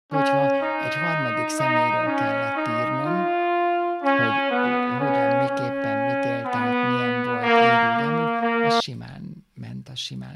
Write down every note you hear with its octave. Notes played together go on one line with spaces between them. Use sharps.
C#4
D#4
D#4
C#4
D#4
F4
C#4
B3
C#4
C#4
B3
A#3
A#3
A#3